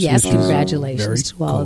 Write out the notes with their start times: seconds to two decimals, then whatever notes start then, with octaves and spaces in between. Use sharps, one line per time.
0.24 F#2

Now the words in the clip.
Yes, congratulations to all of cool.